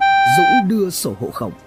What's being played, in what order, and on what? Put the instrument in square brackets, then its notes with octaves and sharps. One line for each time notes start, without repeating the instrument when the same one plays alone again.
[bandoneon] G5